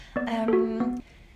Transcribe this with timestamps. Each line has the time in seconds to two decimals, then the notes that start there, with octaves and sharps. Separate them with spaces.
0.16 B3 D5
0.48 F#4 A4
0.80 B3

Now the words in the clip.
Ähm,